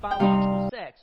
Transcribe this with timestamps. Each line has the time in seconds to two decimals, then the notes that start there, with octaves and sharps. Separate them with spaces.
0.11 G5
0.19 C3 G3 C4 D#4 F5